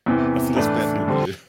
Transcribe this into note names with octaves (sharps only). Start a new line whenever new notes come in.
E2 C3 E3
A2 E3 A3 D4
D3 G3 C4